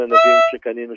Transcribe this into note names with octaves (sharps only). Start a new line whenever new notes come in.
E5